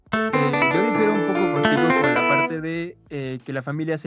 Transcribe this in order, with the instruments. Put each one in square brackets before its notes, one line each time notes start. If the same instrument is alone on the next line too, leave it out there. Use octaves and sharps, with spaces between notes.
[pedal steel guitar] A3 [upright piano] A4
[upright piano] B3 [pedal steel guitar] C4
[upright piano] B3 [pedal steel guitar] D4
[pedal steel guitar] E4
[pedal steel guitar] D4 [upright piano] A4
[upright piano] E3
A4
F4
A4
[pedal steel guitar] A3
[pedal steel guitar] B3 [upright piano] F4
[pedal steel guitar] C4
[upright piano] A4
[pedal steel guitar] D4
[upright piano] B3 [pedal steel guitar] E4